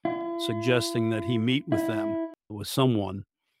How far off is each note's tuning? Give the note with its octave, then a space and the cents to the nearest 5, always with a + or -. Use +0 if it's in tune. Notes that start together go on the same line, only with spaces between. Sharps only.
E4 +45
E4 -5